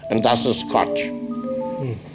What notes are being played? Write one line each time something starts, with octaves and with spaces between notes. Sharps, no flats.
E5
A#3
D4
A5
G#4
D5
B3
A#3
D#6
C5
A5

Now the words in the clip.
Und das ist Quatsch. Hm.